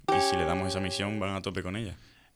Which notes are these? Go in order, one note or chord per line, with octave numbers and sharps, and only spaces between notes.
C#4 G4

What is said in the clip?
Y si le damos esa misión van a tope con ella.